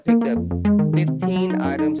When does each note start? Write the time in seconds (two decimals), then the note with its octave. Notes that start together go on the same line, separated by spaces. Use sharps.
0.08 A#3
0.21 A#3
0.36 F2
0.51 F2
0.65 G#3
0.79 D#3
0.93 D#3
1.08 C3
1.22 F#3
1.36 F#3
1.50 D#4
1.65 F#2
1.79 D#4